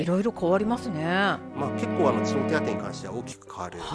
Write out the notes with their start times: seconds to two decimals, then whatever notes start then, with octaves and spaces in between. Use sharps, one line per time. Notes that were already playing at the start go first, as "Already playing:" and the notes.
0.17 F#2 D#3 F#3 C4 F#4
1.52 G#2 F#3 A3 D#4 F#4
2.86 E2 C3 E3 G#3